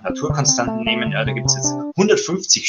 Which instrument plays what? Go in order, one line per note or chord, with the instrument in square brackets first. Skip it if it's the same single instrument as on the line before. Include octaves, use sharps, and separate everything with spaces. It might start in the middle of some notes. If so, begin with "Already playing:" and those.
[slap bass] C4
D3
C4
A3
A3
D3
C3
C3
D4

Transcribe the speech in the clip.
Naturkonstanten nehmen. Ja, da gibt es jetzt 150